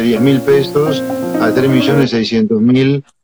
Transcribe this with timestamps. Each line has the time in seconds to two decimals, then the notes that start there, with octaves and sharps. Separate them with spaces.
0.15 A#2 C#4
0.51 F3
0.86 A#2 C4
1.10 C4
1.22 F3
1.34 D#4
1.57 G#2 C#4
1.69 D#4
1.80 C#4
1.87 A#3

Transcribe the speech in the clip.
10 mil pesos a 3 millones 600 mil